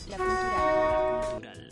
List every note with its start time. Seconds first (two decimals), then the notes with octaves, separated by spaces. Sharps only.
0.18 F#4
0.56 D#4